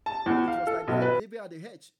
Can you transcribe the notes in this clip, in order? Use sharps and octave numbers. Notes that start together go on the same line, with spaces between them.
A5
E2
F5
A4
B1
B4